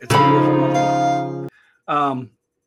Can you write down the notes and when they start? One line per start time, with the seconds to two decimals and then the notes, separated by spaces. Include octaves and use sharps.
0.10 C#3 F3 D#4 F4 A4 B5
0.75 F5